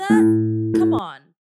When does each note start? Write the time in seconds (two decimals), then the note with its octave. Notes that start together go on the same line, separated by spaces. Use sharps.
0.10 A2
0.74 A2